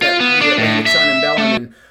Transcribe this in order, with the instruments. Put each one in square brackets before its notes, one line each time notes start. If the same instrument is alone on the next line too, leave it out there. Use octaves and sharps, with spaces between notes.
[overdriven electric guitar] F4
B3
D4
A2
E5
A3